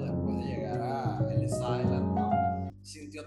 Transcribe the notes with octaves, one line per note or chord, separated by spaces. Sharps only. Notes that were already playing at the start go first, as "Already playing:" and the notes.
Already playing: F#1
F2
G#3
F#1
F#3 C#5
B2
A#3
B1
B1 C#5
B1
F#3 D#5
B2
F#2
G#3
G#3 F#5
F#2 F5